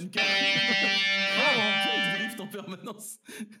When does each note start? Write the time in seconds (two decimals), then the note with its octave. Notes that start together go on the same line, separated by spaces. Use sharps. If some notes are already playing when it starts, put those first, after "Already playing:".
0.18 D5 G5